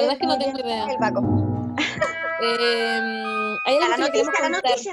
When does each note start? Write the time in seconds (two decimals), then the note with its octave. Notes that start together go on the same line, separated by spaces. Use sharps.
0.21 G5
0.71 A5
0.99 B2
1.23 B1
1.99 E4
2.24 E5
2.44 B4
2.62 C#5
2.79 G5
3.25 D#6
3.78 E5
3.97 E5
4.27 C#5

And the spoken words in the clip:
verdad ver es que no tengo idea. El Baco. Eh, hay la que noticia, la contar. noticia,